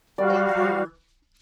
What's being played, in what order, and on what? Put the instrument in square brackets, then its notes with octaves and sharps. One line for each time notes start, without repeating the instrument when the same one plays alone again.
[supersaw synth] G3 F#4 F5 [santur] D5